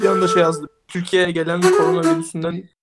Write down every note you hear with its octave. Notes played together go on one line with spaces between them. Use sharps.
A4
F#4
G#4
F#4
E4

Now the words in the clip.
bir anda şey yazdı. Türkiye'ye gelen koronavirüsünden